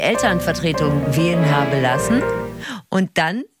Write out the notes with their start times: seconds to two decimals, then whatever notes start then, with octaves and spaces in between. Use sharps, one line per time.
0.14 C#2 B2 F#3 C5 D5
0.74 D#2 D3 F3 A#3 C#4 C5 D5
1.03 C#5 D#5
1.18 C5 D5
1.33 E3 A3 C#4 E4 G#4 C#5 D#5
1.47 D5 E5
1.87 C#5
1.92 A#1 G#2 E3 G3 A#3 C5 D5
2.21 A#4 C5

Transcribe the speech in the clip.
Elternvertretung wählen habe lassen. Und dann